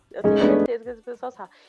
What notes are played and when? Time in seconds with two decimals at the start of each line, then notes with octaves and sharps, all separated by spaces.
0.24 G#3 C#4 D#4
0.41 A3 B3 D4